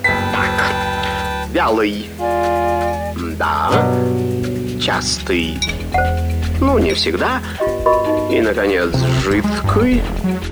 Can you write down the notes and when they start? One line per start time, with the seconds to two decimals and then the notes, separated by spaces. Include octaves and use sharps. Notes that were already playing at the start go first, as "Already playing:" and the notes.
0.04 F#1 B4 G5 A5 B6
2.20 F4 D5 G#5
3.71 G2 B2 F#3
5.94 E2 C5 F#5
7.59 F4 G4 D#5 G5
7.86 F#4 A#4 D#5 B5 C#6
8.06 D#4 D#5
8.94 C3
9.30 G2
9.44 G#3
9.64 G2
9.92 F1
10.24 F#3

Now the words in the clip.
Так. Вялый. Да. Частый. Ну, не всегда. И, наконец, жидкий.